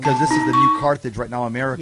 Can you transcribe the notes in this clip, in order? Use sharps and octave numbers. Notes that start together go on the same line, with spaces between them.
A5
D#4
C#6